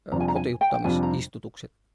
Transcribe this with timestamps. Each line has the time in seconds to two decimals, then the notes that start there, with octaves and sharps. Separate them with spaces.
0.12 F2 C3 G3 D4 F4 A#5
0.20 G#5
0.28 A#5
0.36 G#5
0.61 G5
0.73 G5
0.84 F2 C3 G3 D4 F4 G#5
1.03 A#5